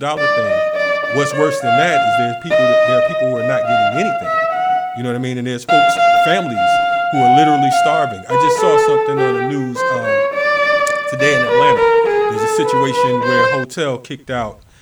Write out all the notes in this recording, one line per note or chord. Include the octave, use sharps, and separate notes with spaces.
D5
D#5
D5
D5
C#5
F5
F5
D#5
D#5
F5
F5
E5
F#5
F5
F5
F5
F#5
F5
B4
A4
G4
C5
C#5
D5
D5
B4
A#4
G#4
A4
B4
B4
C5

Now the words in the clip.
dollar thing. What's worse than that is there's people that, there are people who are not getting anything. You know what I mean? And there's folks, families who are literally starving. I just saw something on the news um, today in Atlanta. There was a situation where a hotel kicked out